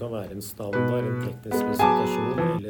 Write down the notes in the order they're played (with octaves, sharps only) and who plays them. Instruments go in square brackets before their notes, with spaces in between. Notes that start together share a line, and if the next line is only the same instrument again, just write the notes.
[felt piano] B2 B4
G#3 B3
[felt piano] F#3 B3 G#4 [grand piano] G#5 A5 D6
[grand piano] E3 F3